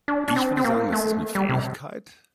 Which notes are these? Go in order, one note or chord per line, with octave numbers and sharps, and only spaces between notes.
D4
D4
C4
C4
A#3
A3
G3
C3